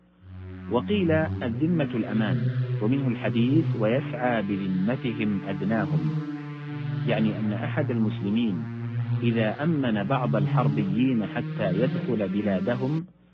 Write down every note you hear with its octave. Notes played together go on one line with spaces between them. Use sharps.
F#2
G2
G2
B2
C3
B2
C3
D3
D3
D#3
D3
B2
A#2
A#2
B2
B2
C#3
D3
D#3
F3
F#3
G3
C#4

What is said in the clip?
وقيل الذمة الأمان ومنه الحديث ويسعى بذمتهم أدناهم. يعني أن أحد المسلمين إذا أمن بعض الحربيين حتى يدخل بلادهم